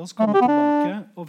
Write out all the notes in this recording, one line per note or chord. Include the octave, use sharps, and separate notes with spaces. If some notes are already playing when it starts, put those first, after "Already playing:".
A3
G#3
G4
B3
D4